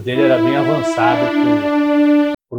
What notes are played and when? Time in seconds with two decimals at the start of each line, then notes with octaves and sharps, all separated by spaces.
0.14 E4
1.07 D4